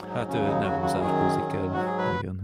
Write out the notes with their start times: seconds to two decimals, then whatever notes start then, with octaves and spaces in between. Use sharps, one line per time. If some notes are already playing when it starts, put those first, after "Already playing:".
Already playing: G#2 F#3
0.09 D#4
0.27 D#2 C#3 F#3 C#4
0.46 D#4
0.63 D#2 C#3 F#3 F#4
0.82 F#4
1.01 F#2 D#3 F#3 G#4
1.37 F#2 D#3 F#3
1.74 G#2 F#3 F#4
1.86 G#4
1.98 B4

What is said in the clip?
Hát ő nem zárkózik el, igen.